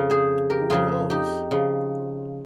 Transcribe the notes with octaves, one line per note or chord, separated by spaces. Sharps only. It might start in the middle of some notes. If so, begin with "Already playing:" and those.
Already playing: F2 C#3 F3 F5
G#4 C5
G4 A#4
F2 C#3 F3 F4 G#4
D#4 G4
C#3 F3